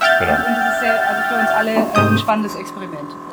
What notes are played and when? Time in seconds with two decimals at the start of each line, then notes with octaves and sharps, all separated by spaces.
0.01 E5 F#5 G5 F6 G6 A6
1.95 G#2 C3 A3 D#6 G6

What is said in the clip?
genau. Und es ist sehr, also für uns alle äh, ein spannendes Experiment.